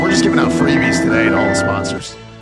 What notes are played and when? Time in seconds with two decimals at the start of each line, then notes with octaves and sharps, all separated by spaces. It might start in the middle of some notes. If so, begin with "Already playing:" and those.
Already playing: F2 E3 B6
0.09 E2 A6
0.27 E2
0.43 E3
0.59 F2 G6
0.68 A6
0.76 E3 B6
0.84 A6
0.92 E3 G6
1.09 F2 F6
1.26 G3 F6
1.37 B6
1.43 G2
1.48 A6
1.58 G2 F6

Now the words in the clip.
We're just giving out freebies today to all the sponsors.